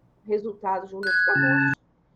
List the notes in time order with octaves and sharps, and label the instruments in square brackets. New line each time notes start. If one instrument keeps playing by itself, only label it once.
[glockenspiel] F#6 G#6
[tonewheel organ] C#3 A5